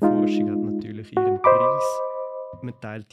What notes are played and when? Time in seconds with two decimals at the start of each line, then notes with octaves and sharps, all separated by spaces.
0.02 G#3 D#4 F4
1.17 F#4
1.44 C5 D#5 B5 D6